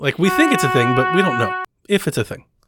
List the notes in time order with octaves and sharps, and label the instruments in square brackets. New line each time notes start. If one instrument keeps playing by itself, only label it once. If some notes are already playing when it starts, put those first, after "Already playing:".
[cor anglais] F#4